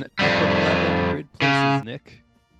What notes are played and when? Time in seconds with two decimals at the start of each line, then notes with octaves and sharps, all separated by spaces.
0.19 F2 G3
1.42 C#3